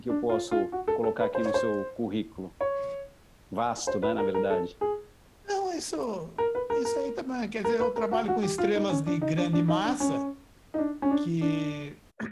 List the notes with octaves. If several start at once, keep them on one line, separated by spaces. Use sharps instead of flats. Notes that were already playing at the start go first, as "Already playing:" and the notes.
D4
F4
F4
F#4
A4
A4
B4
C5
C#5
C5
C#5
C5
B4
A#4
A#4
A4
G#4
A#4
B4
A#4
A#4
A#4
B4
A#4
F#4
F#4
G4
F4
D#4
C#4
D4
D#4
D4
D4
D#4
D4
C#4
D#4
D4
C#4
D4
D4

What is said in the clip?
que eu posso colocar aqui no seu currículo? Vasto, né, na verdade. Não, isso, isso aí também. Quer dizer, eu trabalho com estrelas de grande massa, que